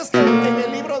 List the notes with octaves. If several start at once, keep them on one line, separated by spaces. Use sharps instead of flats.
B2
A3
A#3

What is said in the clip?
es que en el libro